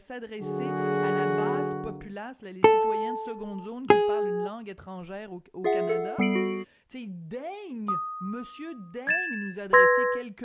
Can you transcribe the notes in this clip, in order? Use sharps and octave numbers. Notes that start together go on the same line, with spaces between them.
D3 F#3 A#3 F#4 G#4
A4
G#4
F4 G#4 E5 F#5
A4
G3 B3 A4 C7 D7 F#7
F#4
D#6
G#6 A6 E7
B4 C6 E6 G#6 A#6